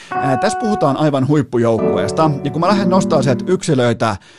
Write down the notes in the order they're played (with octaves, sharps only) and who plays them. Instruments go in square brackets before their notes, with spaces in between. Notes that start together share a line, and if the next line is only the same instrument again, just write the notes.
[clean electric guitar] F#4
[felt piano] F#2 D3 F#3 A4 E5 D6
C#2 G2 A#2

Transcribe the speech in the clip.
ää, tässä puhutaan aivan huippujoukkueesta, ja kun mä lähden nostaa sieltä yksilöitä